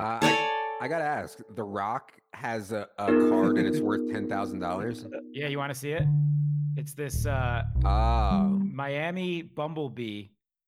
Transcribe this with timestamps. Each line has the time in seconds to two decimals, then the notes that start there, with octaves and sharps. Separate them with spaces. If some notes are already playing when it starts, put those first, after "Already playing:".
0.22 A4 C#5 D5 G#5
3.08 B3 D#4 F4 G#4 A#4
6.00 D3
7.13 D1
7.75 B1
8.31 G3